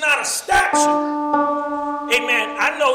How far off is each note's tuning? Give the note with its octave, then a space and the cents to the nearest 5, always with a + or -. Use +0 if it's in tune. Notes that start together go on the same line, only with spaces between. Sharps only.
D4 +15
D4 -25